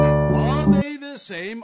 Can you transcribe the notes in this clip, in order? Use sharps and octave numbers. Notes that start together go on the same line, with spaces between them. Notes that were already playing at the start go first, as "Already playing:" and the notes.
Already playing: D2 D5
D2
G3